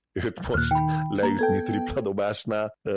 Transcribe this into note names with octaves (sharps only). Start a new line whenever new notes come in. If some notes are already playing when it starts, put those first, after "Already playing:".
D#2 A#2 F6 F#6
D#3 G5 B5
A#3 A#5
B3 A4 G5 G#6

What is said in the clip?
őt most leütni tripladobásnál,